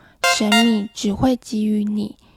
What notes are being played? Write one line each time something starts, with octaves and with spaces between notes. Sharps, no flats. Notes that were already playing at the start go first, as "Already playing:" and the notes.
C5 F5
F5 A#5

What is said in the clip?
神秘只会给予你